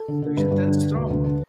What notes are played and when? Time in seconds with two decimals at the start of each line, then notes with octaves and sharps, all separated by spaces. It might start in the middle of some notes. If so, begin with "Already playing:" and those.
Already playing: A4
0.08 D3
0.22 D3
0.37 G2 B4
0.51 G2
0.66 D3
0.80 D3
0.95 D2
1.10 D2
1.24 D3